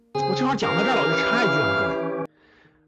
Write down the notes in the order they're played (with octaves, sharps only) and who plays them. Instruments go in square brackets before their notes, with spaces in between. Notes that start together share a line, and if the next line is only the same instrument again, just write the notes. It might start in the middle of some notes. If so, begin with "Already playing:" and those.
[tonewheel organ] C#3 C4 [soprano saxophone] G#4
[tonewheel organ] E3 C#4 G4 [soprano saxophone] A#4 [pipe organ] F5
[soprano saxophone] E4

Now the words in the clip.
我正好讲到这儿了，我就插一句啊，各位。